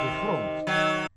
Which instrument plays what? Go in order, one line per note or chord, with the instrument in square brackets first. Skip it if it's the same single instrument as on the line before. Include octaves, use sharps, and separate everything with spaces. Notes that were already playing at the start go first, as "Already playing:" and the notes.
Already playing: [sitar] C3 D#3
D#3 F#3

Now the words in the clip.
die grond